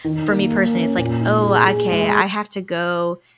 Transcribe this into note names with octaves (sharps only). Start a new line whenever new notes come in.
D#3
A#3
A#3
C#4
A#2
D#4
G#4
G#4
G#3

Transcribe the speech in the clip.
for me personally it's like oh okay i have to go